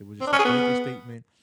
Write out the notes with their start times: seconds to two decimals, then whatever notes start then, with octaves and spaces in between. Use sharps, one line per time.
0.21 C4
0.27 D4
0.33 C#4
0.39 G#4
0.45 B3